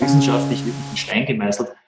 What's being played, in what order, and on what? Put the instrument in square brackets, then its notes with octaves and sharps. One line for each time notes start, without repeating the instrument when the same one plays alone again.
[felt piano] C#3